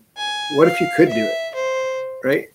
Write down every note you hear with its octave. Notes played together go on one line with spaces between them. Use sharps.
G#5
F5
E5
C5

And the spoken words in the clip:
what if you could do it right?